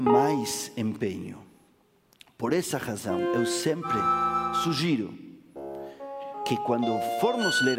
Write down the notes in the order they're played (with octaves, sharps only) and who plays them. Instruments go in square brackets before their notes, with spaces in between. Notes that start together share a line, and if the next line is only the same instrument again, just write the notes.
[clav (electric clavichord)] G#4 A#5
[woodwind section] F4 C5
D2 E3 F4 G5 D6 E6
[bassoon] C#2
C#4
G#4
[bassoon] A#2 [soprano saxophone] F5
[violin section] F#6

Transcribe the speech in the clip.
mais empenho. Por essa razão, eu sempre sugiro que quando formos ler